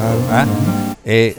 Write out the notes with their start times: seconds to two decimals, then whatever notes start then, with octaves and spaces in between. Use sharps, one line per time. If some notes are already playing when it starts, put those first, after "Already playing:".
Already playing: A#2 C4
0.09 D4
0.28 A#3
0.47 G#2
0.67 G3